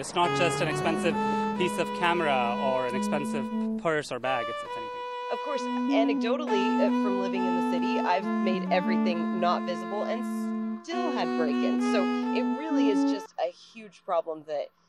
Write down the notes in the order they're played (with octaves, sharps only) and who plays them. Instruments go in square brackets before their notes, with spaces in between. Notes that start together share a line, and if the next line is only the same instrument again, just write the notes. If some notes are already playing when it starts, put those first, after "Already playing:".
[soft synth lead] C#3 [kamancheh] G#4
[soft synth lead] D3
[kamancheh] F#4
[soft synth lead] G#3
[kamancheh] A4
B4
[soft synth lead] G#3
A3
A3
[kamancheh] D5
B4
[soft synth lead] B3
C#4
B3
[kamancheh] A4
B4
A4
A4
[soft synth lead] G#3
[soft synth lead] A3 [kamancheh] F4
[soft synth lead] F#3
[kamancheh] D4
[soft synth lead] A3
[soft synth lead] A3 [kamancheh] F4
[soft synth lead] B3 [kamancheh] F#4
[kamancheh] F#4
F#4
G#4
A4
[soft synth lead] C#4
C#4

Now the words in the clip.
It's not just an expensive piece of camera or an expensive purse or bag, it's, it's anything of course, anecdotally, uh, from living in the city, I've made everything not visible and still had break-ins. So it really is just a huge problem that